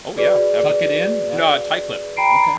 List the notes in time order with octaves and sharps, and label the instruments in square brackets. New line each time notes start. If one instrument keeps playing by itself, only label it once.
[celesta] F#4 G#4 B4 D5
G5 A#5 B5 C7 D7